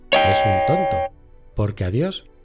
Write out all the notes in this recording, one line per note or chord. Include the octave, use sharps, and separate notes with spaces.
C#5 D#5 G5